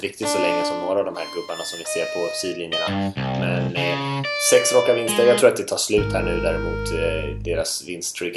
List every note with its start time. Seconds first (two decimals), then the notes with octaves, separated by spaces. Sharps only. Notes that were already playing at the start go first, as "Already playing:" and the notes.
0.22 D4
1.16 C6
1.51 A6
1.88 D#5
2.73 D#5
2.87 G2
3.17 C2
3.77 C#3
4.25 D5
5.09 G#3
5.98 G#1 A#4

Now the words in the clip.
riktigt så länge som några av de här gubbarna som vi ser på sidlinjerna. Men eh, sex raka vinster. Jag tror att det tar slut här nu däremot, eh, deras vinststreak.